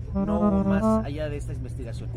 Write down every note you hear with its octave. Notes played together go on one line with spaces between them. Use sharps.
G3
G#3
G#3
G3
G3
A3